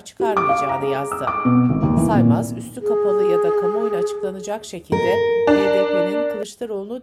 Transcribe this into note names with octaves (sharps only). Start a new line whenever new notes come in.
G4
D6
F5
A#5
G#4
E6
D6
B2
G#1
D#2
E3
A#2
G#4
A#4
D4